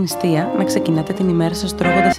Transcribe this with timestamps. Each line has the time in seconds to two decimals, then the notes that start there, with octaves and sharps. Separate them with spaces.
0.10 D4 F4
0.28 D4 F4
0.45 C4 D#4
0.80 G3
1.14 G#3
1.84 C4 F4 C5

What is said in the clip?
νηστεία να ξεκινάτε την ημέρα σας τρώγοντας